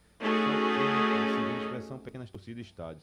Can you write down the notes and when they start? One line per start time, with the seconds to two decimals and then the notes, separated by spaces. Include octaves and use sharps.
0.21 A3 C#4 D#4 F#4 G#4